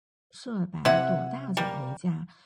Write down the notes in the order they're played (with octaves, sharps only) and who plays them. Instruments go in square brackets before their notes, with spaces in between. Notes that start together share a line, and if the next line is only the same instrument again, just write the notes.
[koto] C3 [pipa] E4 F#5
[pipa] G3 A#3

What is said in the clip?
色白朵大者为佳，